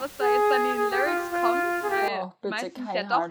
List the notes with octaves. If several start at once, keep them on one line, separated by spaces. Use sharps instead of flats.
G#4
G#4
G4
F4
F4
G#4
G4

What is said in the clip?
was da jetzt dann in den Lyrics kommt, weil Oh, meistens ja doch.